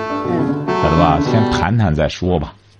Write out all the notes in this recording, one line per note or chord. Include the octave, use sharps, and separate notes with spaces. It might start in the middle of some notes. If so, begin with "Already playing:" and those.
Already playing: A3
G2
B2
C#3
D3
F#3 A3
E3
D3
C#3
D3
B2 G3